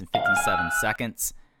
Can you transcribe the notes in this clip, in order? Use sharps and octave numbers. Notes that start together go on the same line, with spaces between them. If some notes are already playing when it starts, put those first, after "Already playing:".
F5
F6
G#5
E6
F#6